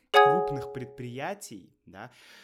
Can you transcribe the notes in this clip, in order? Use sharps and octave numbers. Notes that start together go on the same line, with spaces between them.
G#4 C#5 F#5 G#5 D#6 G#6